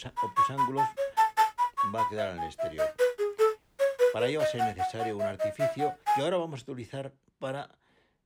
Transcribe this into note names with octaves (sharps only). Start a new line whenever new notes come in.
B5
C#6
B5
A5
C#5
A5
A5
B5
C#6
B5
E5
G#5
E5
D#5
B4
G#4
A4
C#5
B4
B4
D#5
F#5
F#5
F#5
E5
D#5
E5
F#5
G#5